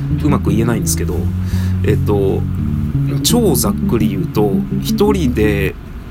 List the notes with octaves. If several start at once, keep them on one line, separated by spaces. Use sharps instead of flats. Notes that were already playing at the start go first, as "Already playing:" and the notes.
Already playing: C#3
E2 D3
G3
C#3 E3
E2
F#2
F#2
C#3
F#2
D2
C#3
D3
D2 E3
E3
D2 G3
G3
C#3 A3
E3
C#3 F#3
G3
C#3 G3
A3
D2 C#4
B3
D3 D4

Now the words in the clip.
うまく言えないんですけど、えっと、超ざっくり言うと、1人で、